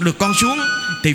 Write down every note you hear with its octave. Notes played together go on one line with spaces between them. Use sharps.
D#6
F#6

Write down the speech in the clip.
được con xuống Thì